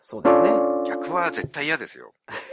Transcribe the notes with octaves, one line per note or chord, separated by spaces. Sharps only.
C#4 D4 F4 A4 C#5 D5